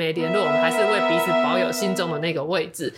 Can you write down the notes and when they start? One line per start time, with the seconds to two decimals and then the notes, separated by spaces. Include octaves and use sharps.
0.18 B3 A#4 E5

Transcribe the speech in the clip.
没联络，我们还是为彼此保有心中的那个位置。